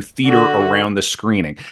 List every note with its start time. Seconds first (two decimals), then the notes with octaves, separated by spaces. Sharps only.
0.25 D3 F#4